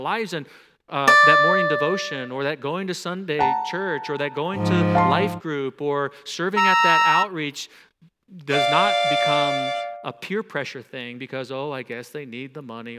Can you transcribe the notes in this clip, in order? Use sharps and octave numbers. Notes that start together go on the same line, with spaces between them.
D5
F#5 A5 A#5
G#2 F3
F5 A5 C6
A#5 E6
D5 F5